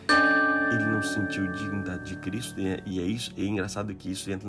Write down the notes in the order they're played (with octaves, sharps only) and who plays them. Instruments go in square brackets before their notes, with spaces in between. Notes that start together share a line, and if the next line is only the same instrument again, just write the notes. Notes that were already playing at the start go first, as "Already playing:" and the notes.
[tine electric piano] C#4 A4 [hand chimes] D4 D#5 G5 [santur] D5 [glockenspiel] G6